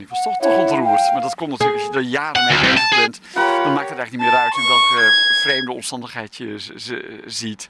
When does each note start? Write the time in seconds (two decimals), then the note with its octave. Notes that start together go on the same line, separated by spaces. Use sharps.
0.12 F#5
0.42 E4 C#5 F#5
0.85 F5 G5
1.61 G#4
2.36 F#5
2.50 D2
2.63 C2
2.77 A5
2.92 G#4
3.36 F4 G4 A#4 C#5 F#5 B5
4.21 A5
4.54 C#6
5.00 G#6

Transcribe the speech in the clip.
Ik was toch, toch ontroerd. Maar dat komt natuurlijk als je er jaren mee bezig bent, dan maakt het eigenlijk niet meer uit in welke vreemde omstandigheid je ze ziet.